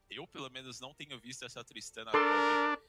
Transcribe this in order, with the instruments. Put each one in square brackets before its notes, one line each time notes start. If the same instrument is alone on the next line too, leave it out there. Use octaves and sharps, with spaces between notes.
[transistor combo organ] D4 [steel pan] A4 C6 D6 [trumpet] A#4